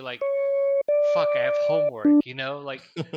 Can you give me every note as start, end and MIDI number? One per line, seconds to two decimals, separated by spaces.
0.21 0.81 73
0.88 1.89 74
2.05 2.20 62